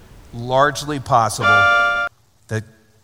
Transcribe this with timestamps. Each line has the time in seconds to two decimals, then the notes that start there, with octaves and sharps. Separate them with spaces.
1.40 D5 F5